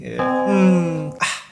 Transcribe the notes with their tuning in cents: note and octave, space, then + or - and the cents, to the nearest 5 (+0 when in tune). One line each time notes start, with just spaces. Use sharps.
C4 -30 D#5 -40 G#5 +0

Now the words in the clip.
ya hmm ah